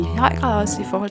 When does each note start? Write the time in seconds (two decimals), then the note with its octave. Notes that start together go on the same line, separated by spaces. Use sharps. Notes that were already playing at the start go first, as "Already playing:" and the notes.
Already playing: E2
0.56 F#2
0.67 D3
0.78 B2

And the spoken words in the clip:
i høj grad også i forhold